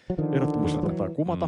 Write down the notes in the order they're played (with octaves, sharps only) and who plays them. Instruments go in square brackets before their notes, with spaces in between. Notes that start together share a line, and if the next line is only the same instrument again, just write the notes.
[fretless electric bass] F#3
[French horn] D3 [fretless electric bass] D#3 F3
[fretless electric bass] E3 F#3